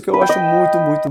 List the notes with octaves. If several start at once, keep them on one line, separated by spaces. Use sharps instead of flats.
B4
G5
D#5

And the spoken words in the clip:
que eu acho muito, muito,